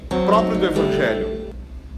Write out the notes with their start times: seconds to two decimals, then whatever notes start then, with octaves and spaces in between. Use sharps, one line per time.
0.11 F#3 C4
0.33 D#4
0.54 D3
0.76 G3 A3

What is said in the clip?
próprio do Evangelho.